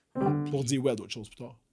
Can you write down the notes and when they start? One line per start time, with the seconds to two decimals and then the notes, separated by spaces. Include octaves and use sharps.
0.15 C4
0.21 G3
0.26 D3